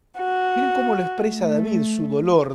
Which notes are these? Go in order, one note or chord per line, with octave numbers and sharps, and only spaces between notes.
F#4
A3